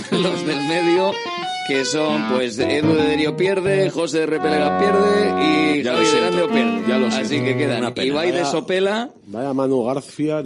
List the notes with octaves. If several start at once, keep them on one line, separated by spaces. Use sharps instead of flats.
F3
G#4
A5
A#4
F4
F#5
B4
A2
G#2 E4 F#4
A2 E3 A#3 D4
E2 C#4 G#5
D#3
A5
D3 D5
F#2 F#4
A4
A#3
A3
B2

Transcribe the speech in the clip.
los del medio, que son, pues, Edu de Derio pierde, José de Repelega pierde y Ya Javi de. Grandeo pierde. Ya lo Así siento. que quedan. Ibai de Sopela, Vaya Manu García.